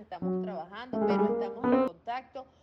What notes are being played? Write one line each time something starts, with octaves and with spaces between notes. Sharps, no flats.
F#3
A3
G#3
G3
G#3
A#3
B3
C4